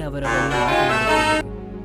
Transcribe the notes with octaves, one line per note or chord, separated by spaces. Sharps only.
A#2 D#3
B2 D4 F#4
F#3 G#3 D#4 F4 G4 G#4
A3 E5
D#4 A4